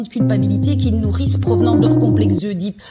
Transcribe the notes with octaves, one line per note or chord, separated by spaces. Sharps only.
B2 C4
G#2
G2
F2
F2
G2
G2 F4
D#4
D4
B2
D#4
G2